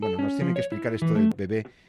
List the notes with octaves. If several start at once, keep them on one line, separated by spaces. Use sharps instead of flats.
A4
C#4
F3
C#5
E4
E3
A3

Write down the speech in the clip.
Bueno, nos tiene que explicar esto del bebé